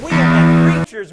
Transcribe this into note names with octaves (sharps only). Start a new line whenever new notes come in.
E2